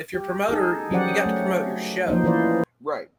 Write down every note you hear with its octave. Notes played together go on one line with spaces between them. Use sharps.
G4
D#4 G#4 A4
F#3 C#4 G4 C5 D5 F#5
A3
F3 A#3 D#4 C5
E3 C#4 B4 C5 D5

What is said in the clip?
if you're a promoter, you, you got to promote your show. Right.